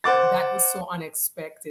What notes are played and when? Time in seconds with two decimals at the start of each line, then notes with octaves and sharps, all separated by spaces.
0.04 C5 F#5 D6 A6